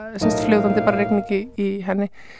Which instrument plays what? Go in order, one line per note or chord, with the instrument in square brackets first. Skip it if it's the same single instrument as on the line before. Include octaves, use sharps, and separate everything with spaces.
[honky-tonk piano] B1 [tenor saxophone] A2 [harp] A#4 D#5 A5 [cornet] F5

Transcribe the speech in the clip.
semst fljótandi bara regningi í henni